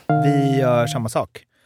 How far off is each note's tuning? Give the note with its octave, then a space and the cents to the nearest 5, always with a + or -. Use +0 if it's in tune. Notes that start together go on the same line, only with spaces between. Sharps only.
D#3 -40 F5 +0